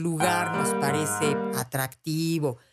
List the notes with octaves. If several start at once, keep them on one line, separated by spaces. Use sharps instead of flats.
G#2 G5
G3 A#3
G#2
G3 A#3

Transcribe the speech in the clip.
lugar nos parece atractivo,